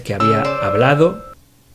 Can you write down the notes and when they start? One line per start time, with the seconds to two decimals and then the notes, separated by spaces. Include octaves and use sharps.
0.20 C#3 E6
0.45 C5 D5